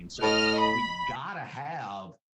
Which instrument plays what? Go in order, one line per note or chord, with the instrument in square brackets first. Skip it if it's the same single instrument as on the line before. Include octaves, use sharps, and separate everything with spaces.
[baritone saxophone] A2 [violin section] D#5 F6
[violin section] B5